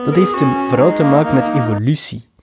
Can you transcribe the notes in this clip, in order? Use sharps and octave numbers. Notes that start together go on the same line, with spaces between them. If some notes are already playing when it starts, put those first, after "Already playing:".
Already playing: B3
A#4
G#4
C#4 F#4
G#3 D#4
A#3
A#3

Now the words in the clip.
Dat heeft vooral te maken met evolutie.